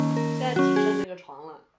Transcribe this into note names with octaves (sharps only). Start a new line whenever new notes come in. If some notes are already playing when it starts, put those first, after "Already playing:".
Already playing: D#3 A#3 C#4
A#4
F#3 C#4 F#4
G#4